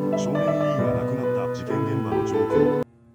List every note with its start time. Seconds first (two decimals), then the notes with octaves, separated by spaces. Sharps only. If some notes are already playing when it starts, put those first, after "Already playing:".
Already playing: D3 G3 B3
0.12 E5
0.35 D5
0.48 E5
0.61 D5
0.78 B2 B3
1.23 B4
1.67 A2 A3
2.12 G4
2.34 A4
2.50 B4
2.54 D3 B3 A4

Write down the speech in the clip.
少年 E が亡くなった事件現場の状況。